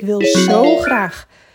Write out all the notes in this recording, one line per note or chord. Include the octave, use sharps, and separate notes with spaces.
E4 G#4 C#5
F#3 C4 F#4
C#5 F5 F#5
F4 A#4 D5 E5
F6 F#6 A6 D7 D#7
G#6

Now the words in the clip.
wil zo graag